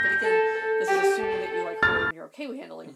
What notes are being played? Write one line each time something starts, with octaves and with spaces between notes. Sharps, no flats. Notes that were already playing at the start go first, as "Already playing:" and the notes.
Already playing: G6 A#6
A4
A4
G4
A4
F6 A6